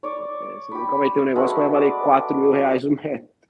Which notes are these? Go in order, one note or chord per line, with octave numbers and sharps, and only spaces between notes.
C#5 D5
G4 B5
G#3 A3 F#4 B4
D5